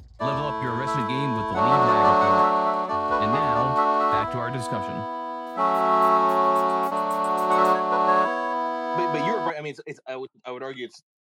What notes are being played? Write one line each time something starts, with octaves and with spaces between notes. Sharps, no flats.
A3 E4 D5
E5
F#3 A3 D4 F#4 F#5
E5
D5
D5
F#5
E5
E5
A3 D4 F#4 D5
B4
G#4
D5
E5
E5
B3 E4
F#3 A3 C#4 F#4 E5
F#3 A3 D4 F#4
F#5
E5
C#5
B4
C#5
B3 E4